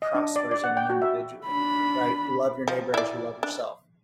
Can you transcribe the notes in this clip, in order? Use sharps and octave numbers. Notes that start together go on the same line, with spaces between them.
D#5
D4
D5
D5
F#5
G5
F#4
E5
D4 B5
F3
E4 D5
D4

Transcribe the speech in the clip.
prospers in an individual, right? Love your neighbor as you love yourself.